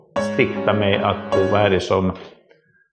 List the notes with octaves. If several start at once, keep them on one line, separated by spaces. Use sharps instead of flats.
G#2 C#5
G3 C#4
G#2
G3 C#4 C#5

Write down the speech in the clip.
strikta med att eh, vad är det som